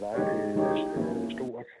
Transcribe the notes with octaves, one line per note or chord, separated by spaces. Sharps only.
E3 G#3 D#4 G4 C#5
E3 G#3 D#4 G4 C#5
E3 A#3 C#4 E4